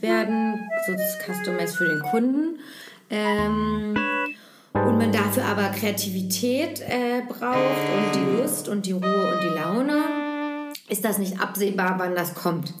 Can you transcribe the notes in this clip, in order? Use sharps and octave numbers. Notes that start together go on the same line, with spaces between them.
F4
G#5
E5
D#5
G#4
F#6
F#5
B5
D#2 C6
D4 B4 C#5 E7
G#2 G3 G#4 B4 C5 A5
D3 D#4 G#4
D#5
D4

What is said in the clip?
werden, so das Customize für den Kunden. Ähm, und man dafür aber Kreativität äh, braucht und die Ruhe. Lust und die Ruhe und die Laune, ist das nicht absehbar, wann das kommt.